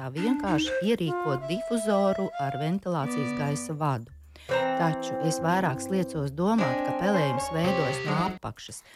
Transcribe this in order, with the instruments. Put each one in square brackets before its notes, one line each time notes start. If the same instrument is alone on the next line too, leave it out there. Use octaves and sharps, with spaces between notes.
[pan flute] D4
D#4
C5
[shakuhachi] F4
E5
F5
[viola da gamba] B3 D5
[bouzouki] E3 C4 A#5
[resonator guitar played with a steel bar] G#3 D4 [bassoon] C4 [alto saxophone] G#5
[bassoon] C#4 [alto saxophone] C5
[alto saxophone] C#5
[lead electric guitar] C2 G4 [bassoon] C4
[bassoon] G#2 [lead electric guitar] F#3 [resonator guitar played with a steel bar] G#3